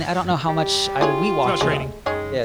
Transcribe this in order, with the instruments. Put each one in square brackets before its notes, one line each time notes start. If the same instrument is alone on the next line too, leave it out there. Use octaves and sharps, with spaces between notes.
[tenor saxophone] G3 [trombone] G4
[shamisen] E4 G#4 C#5 [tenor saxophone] F4
[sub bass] D#2 [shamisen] G#3 A3
[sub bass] F#2 [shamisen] D#3 G#4 C#5 [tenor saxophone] G#3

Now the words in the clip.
I don't know how much I we It's about watch it. training. Yeah,